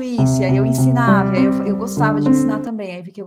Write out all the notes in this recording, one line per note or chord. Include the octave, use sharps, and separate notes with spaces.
C3
C3
C3
G3
C4
G3
D3
C4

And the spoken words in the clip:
isso? E aí eu ensinava, aí eu, eu gostava de ensinar também, aí vi que eu